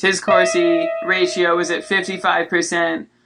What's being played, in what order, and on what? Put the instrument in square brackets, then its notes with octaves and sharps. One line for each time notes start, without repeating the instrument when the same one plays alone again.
[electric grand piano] D#5 E5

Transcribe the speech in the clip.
His Corsi ratio was at 55%,